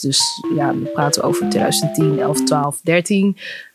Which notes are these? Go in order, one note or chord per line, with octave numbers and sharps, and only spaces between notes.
A#5
E4
E4
D5
B4
F4
G#3
G5
E5
G4
G4
C4